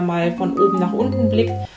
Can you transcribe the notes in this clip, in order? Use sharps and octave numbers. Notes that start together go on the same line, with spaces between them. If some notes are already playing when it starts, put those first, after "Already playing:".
A#3
C#4
D#6
G#3
G2
C5
F4
F#5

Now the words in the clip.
mal von oben nach unten blickt.